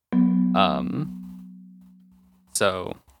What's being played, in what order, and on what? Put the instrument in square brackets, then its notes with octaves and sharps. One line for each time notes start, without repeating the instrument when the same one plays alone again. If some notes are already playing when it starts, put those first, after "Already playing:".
[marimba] F#3 B3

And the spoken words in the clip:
um so